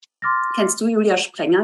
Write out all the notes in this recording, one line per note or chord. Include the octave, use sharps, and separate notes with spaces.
C6 D6 F6 A6 A#6